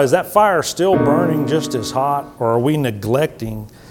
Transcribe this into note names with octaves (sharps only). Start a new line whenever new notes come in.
B2 D3 A#3 D#4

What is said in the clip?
Is that fire still burning just as hot, or are we neglecting